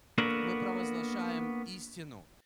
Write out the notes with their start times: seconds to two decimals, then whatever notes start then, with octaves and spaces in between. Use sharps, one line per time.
0.18 A#3 B3 D4 F#4 A4 A#4